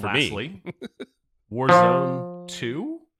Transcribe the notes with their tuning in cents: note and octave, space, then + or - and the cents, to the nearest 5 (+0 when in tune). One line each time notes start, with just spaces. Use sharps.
F3 +15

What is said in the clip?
For lastly, Warzone Two,